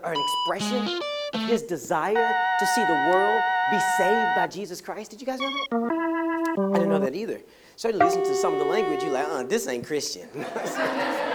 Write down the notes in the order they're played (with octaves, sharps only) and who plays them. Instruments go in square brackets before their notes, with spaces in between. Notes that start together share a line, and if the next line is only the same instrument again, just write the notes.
[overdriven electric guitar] B5
G#3
F4
D5
A3
[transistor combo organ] F#5 A#5
[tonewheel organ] C#6
A#3
E4
G3
[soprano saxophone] F#4 [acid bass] G4 [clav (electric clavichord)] F5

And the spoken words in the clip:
are an expression of his desire to see the world be saved by Jesus Christ. Did you guys know that? I didn't know that either. Certainly listen to some of the language, you're like, uh, this ain't Christian.